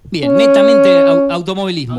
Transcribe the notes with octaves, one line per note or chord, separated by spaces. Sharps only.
C#4